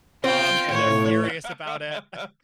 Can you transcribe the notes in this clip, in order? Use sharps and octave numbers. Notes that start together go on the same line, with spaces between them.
C4 F4 C5 G5
A2 C#5